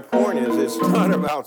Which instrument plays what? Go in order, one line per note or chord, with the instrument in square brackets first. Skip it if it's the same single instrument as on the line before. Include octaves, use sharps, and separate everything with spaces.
[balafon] A#3 B3 A4 B4 D#5 A#5
E4 A#4
F3 F#3 B3 D4 A#4 C6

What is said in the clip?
point is, it's not about